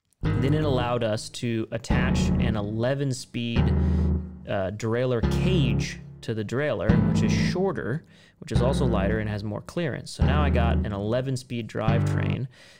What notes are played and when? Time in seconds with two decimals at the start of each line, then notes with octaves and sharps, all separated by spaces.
0.23 G#1 G2 D#3
1.90 F1 D#2 D3 F#3
3.56 D#2 C#3 F#3
5.23 C#2 C#3 F3
6.89 G#1 G2 E3 A3
8.55 C2 C3 F3
10.21 D#2 C#3 F#3
11.88 G2 D3 G3